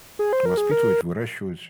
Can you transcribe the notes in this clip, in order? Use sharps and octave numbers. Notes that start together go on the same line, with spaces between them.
G#4
C5
A#4
G#4
A#4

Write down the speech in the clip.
воспитывать, выращивать.